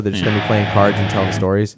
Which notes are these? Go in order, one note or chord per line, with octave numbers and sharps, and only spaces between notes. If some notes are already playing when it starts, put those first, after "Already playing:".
E2 G#2